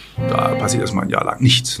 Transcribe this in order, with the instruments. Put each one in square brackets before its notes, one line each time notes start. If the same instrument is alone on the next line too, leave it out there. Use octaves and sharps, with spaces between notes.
[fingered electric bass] A#2 D#3 F3 [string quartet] A#3 C4